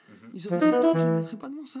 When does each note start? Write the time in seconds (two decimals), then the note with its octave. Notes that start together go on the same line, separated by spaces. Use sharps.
0.51 F3
0.61 D#4
0.72 B3
0.83 E4
0.94 E3